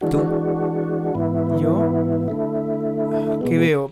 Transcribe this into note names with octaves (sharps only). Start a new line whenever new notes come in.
E3 G#3 D4 F#4
G#2 E3 B3 E4
D3 A3 E4
B2 G#3 B3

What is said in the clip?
¿Tú? Yo. ¿Qué veo?